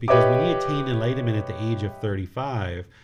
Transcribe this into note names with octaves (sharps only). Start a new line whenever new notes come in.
G4 B4 C#5 D#5 E5 D6